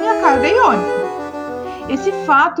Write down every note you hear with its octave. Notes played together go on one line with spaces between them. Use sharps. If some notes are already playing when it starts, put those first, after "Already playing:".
Already playing: E4
G#4
B4
G#4
G#4
D4
B4
F#4
D4
D4
B3
F#4
D4
G4
C5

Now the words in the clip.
e a carga iônica. Esse fato